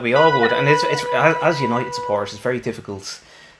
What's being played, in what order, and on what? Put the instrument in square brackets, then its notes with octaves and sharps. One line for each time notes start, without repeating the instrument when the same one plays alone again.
[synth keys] B4 B5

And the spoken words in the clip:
We all would, and it's it's as United supporters, it's very difficult